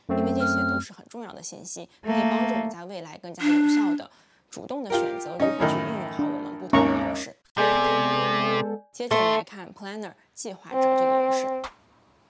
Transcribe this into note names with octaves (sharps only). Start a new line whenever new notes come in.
F#2 A3 C4
F6
A3 A#3
D4
F4 G4 A#4
C#4 D#4
F#2 A2 D#3
D4
G#1 D#2 C#4 A#5 C#6
C3 G#3 B3 A4 D5 G#5 G6
A3 D#4 C6
C4